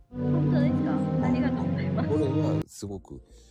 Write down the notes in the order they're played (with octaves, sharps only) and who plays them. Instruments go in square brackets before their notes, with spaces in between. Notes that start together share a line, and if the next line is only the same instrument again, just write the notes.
[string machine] F#2 D3 B3
G2 D#3 C4
E2 B2 C4
F#2 C#3 E3
G#2 D#3 D#4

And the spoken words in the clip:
本当ですか？うんありがとうございます。これはすごく、